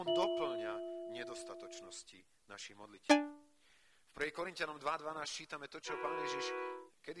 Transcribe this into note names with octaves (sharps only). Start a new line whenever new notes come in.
F4 E5 F#7
D4 D5 G#5
E4 F#4 A#4 B4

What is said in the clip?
on doplňa nedostatočnosti našich modlitieb. V 1. Korintianom 2.12 čítame to, čo pán Ježiš kedy